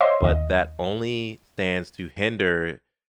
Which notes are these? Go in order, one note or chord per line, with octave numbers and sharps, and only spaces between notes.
C5 C#5 D#5 E5 C6
D#2 D#5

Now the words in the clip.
but that only stands to hinder